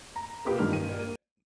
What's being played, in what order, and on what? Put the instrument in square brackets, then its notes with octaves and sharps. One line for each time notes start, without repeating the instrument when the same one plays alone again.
[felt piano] A#5
A#3 F4 G4 B4
G2 D#3 D4 F6
D#7
A#3